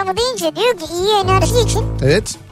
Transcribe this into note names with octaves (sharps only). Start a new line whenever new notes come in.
A1